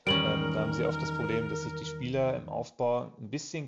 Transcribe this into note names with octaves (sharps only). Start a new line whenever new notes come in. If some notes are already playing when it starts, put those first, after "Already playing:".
E2 D#3 G3 C#4 A#4 D7 F#7